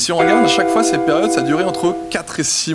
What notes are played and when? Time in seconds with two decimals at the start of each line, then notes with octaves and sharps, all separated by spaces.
0.19 E4 G4 B4 F5 F#5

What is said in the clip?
si on regarde, à chaque fois, ces périodes, ça a duré entre 4 et 6